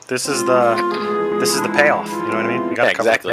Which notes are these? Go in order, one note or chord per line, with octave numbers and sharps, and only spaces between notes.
C4
G#3 B3 F4
G#3 B3
F4
F3 A3 G#4
G#3 B3
E3 G#3
F3
E3 G#3
F3
E3 G#3 E4
D4
G#3
F3 E4
E3 F4
F3
G#3 B3
C4 E4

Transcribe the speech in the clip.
This is the this is the payoff. You know what I mean? We got to Yeah, cover exactly.